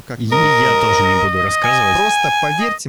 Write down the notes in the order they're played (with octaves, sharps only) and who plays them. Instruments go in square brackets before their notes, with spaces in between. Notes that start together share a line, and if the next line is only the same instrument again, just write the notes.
[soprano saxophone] A#4 [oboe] D#5
[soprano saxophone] G#5
[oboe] D#5